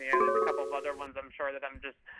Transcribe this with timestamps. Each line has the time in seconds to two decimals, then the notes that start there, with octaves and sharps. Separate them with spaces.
0.13 F#4
0.20 G#4
0.28 C#5
0.35 A4
0.42 G4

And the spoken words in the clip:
You know, there's a couple of other ones I'm sure that I'm just